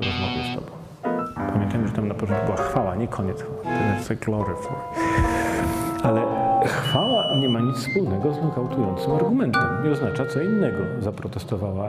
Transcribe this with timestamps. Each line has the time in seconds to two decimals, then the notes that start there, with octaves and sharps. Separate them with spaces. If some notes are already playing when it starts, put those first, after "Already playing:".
0.03 B2
1.03 F3 A3 B3 A#4 D#5 F5
1.19 E6
1.36 E2 G2
1.99 A3
2.29 A#4 C5 C#5 E5 F#5
2.58 F#4 G4 C#5 F5 D#6
3.20 A4
3.64 B2 E3 F4 A4 G#5
4.40 B4
4.65 F5
4.96 E4
5.24 A#3
5.58 E5
5.71 E6
6.04 C#4
6.17 C#4
6.31 G5
6.84 F#7
7.58 D#6
7.86 C7
8.06 F#4 C5 G5
8.21 F#5 G#5
8.42 C6
8.66 C4 G4
8.84 A#4
9.10 A#3 C#4 B4
9.53 A#4 G5 D6 F#6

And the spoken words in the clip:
rozmowie z tobą. Pamiętajmy, że tam na początku była chwała, nie koniec chwały. There's a glory for. Ale chwała nie ma nic wspólnego z nokautującym argumentem. Nie oznacza co innego, zaprotestowała